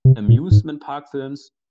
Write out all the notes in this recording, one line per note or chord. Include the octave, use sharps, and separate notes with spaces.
C3
A#2
G#2